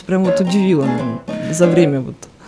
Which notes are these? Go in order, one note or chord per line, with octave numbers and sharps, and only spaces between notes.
D#3 A#3 D4 E4 F4 C#5
D#3 C4 A#5
A3 A#3 D4 G#4
E3 C4
A3 D#4
G#3 B3 C#4 D4 C#5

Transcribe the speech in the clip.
прям вот удивило за время вот